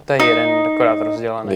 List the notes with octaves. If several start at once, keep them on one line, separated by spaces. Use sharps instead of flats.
D#4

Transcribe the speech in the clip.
To je jeden akorát rozdělaný.